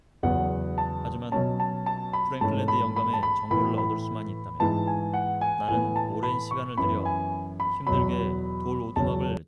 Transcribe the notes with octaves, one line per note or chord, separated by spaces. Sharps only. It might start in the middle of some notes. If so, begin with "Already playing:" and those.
E2 C#3 F#3 B3 F#5
A5
B2 F#3 C#4 A5
A5
A5
B5
G#2 E3 A3 C#4 A5
B5
B5
A5
B5
A2 E3 B3 B5
B5
G#2 E3 B3 A5
G#5
F#5
G#5
A2 E3 B3 G#5
A5
B5
C#6
F#2 E3 B3 B5
G#5
B5
E2 B2 F#3 B5
E2 C#3 F#3 C#4 A5